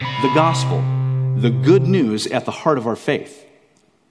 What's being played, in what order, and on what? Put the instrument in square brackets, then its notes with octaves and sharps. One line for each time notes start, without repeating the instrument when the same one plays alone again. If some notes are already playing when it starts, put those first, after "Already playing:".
[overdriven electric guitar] C3 B5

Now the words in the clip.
the gospel, the good news at the heart of our faith.